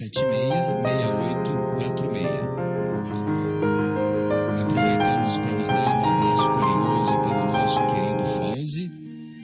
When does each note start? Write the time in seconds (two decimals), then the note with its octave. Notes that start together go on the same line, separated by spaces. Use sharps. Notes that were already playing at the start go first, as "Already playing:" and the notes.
0.16 C3 C5
0.34 C3
0.50 F3 G5
0.68 G#3
0.85 C3 D#5
1.03 C3
1.19 F3
1.36 G#3
1.55 C3
1.72 C3
1.89 F3
2.07 G#3
2.23 C3 D5
2.41 C3
2.57 F3
2.75 G#3
2.92 G#2
3.10 G#2
3.27 D#3
3.45 G#3
3.62 G#2 A#4
3.79 G#2
3.96 D#3 C5
4.14 G#3
4.30 G#2 D5
4.48 G#2
4.66 D#3
4.77 F5
4.83 G#3
5.00 G#2 G5
5.17 G#2
5.34 D#3
5.52 G#3
5.69 C3 G5
5.87 C3 G#5
6.03 D#3 A#5
6.22 G#3 A#5
6.38 C3 D6
6.56 C3
6.62 C6
6.73 D#3
6.85 A#5
6.91 G#3
7.07 C3 G#5
7.25 C3
7.31 F5
7.42 D#3
7.54 G5
7.60 G#3
7.77 C3 G#5
7.94 C3
8.12 D#3
8.29 G#3